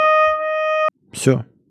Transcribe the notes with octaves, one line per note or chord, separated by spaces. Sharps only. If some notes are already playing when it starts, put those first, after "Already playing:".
Already playing: D#5
D#5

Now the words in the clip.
Все,